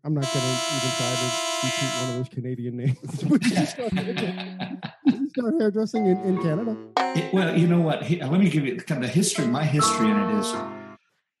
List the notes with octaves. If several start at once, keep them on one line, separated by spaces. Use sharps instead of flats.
E4 F4
F#3
A2 F#5
F4 G4
F#3 C4 F#4
G3 D4 F4
G#3 E5
G2 E3 A3 A#3 C#6 E6
G#2 C3 F4